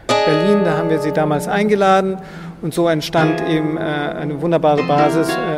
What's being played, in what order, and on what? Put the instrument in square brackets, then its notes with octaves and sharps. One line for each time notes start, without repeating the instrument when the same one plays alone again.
[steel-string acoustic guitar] D4 G#4 D#5
[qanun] E3 F3 G#4
C4 A4 D#5 C6
E4 G4 A#4
F#4 C#5 F5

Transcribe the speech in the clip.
Berlin, da haben wir sie damals eingeladen und so entstand eben eine wunderbare Basis,